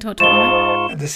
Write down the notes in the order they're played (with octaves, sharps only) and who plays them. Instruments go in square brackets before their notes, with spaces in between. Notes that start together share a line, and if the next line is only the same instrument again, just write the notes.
[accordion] G#2 F4 C#6 [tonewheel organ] C5 D#5 A5 [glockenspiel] E7 G7